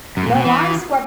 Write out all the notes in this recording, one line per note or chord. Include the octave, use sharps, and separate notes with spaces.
F#2
A#2
B2
E3